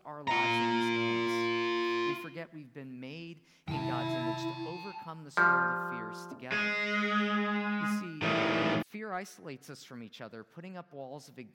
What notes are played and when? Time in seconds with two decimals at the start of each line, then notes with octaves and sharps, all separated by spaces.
0.28 F4 A#5
3.68 C3 D#3 F#3 E4 G5 A5
5.37 F3 G3
6.52 G#3
8.22 A2 D#3 E3 G3